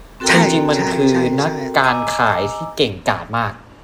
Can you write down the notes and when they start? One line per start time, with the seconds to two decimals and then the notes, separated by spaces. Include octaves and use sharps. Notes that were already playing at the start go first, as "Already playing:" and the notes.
0.20 C4 F#4 A4 A#4 G5 A#5
1.84 D#5 G#5 A#5 D6 E6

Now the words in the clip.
ใช่จริง ๆ มันใช่คือใช่นักใช่การขายที่เก่งกาจมาก